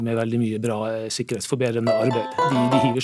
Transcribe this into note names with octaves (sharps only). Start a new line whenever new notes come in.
E5
C4 A5
F4 B4
G3 A3
F#3 F4 A4 E5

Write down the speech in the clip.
med veldig mye bra sikkerhetsforbedrende arbeid. De, de hiver